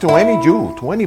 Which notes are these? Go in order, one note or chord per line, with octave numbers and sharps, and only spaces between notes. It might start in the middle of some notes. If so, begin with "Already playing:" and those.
E4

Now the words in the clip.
to any Jew, to any